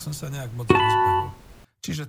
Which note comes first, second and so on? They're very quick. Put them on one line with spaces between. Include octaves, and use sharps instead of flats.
F#4 A5 B5